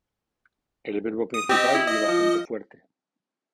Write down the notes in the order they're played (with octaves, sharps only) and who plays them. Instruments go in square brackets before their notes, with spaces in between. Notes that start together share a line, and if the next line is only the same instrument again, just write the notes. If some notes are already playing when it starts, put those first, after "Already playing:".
[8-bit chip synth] D#6
[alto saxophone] C4 [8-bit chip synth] G4 D#5
[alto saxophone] E4
[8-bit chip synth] D#5
[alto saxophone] F3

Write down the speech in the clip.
El verbo principal lleva acento fuerte.